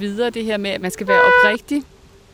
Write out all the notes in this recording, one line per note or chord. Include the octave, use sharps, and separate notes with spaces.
B4